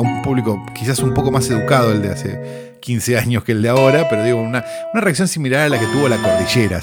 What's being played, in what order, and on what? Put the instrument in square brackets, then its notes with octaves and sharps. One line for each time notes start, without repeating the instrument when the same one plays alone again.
[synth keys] A#2 C#4 F#5 A#5 C#7
G#1 F2 B2 A#3 G4
C#3 A#3 B4 D#5 A#6
[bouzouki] E4
[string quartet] A2 G3 A6 [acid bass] F4
[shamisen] F#4 E5